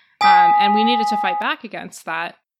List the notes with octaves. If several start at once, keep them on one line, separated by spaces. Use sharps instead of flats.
G#5 D#6 B6